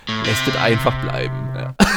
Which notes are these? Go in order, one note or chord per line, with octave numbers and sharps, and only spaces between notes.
A2
C3